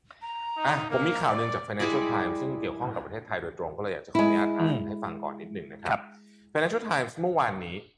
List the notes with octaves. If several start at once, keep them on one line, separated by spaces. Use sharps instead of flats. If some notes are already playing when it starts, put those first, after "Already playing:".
A#5
D#4
A#3 A#4
D5 D6
G3 G#3 E4 D5
G#3 E4